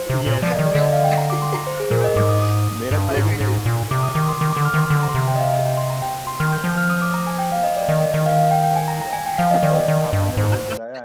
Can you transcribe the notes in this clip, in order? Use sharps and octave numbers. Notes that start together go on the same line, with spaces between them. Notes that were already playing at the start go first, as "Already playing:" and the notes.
Already playing: C5
C3
A#2
F3 D5
D#3 D#5
D5
D3
D#5
F5
G5
A#5
D6
C6
A#5
C5
G#4
A#2 A#4
D#5
G#2 D6
D#6
D#6
G2
G#2
G#2
A#2
C3 D6
D#6
D#3 D6
C6
D#3 D6
D3 D6
F6
D#3 C6
D3 D6
A#5
C6
C3 A#5
G5
D#5
F5
D#5
G5
C6
A#5
G5
C6
D#3 F6
G6
F3 G6
F6
D#6
D6
A#5
G#5
G5
F5
D#5
D5
D#3 D#5
D#5
D#3 D#5
F5
F5
G5
G5
G#5
A#5
A#5
G#5
G5
F3 F5
D#5
D#3 D5
D#5
D#3
G2
G#2 C5